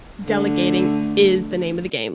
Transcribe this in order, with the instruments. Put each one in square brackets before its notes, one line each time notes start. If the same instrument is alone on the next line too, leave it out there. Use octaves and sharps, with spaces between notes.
[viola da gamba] D3 A3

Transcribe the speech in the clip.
delegating is the name of the game.